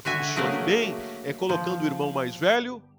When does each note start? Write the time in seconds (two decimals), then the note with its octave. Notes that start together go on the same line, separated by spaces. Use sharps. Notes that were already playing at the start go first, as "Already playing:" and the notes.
0.05 D3 F#4 E5 G#5
0.36 F#3 A3 A#3 G#4 A#4 E5
1.49 F3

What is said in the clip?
funcione bem é colocando o irmão mais velho